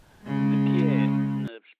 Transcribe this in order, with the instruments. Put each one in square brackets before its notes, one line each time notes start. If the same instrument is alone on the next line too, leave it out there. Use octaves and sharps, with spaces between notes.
[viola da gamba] C#3 G#3